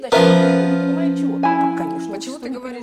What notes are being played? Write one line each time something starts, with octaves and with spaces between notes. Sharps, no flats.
F3 B3 C#4 A#4 B4 E5
E4 G#5